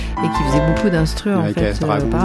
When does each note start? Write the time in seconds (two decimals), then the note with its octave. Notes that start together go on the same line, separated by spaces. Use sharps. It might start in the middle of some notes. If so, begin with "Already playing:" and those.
0.17 A2 G5 B5
0.34 A5 C6
0.42 G3 C4
0.51 C5 E5
0.69 A2